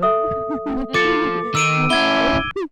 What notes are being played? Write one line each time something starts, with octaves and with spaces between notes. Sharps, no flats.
A4 E5 D#6
F3 A4 D6 A6 C#7
D#3 E6 D7 D#7
C#4 E4 F#5 G#6 G7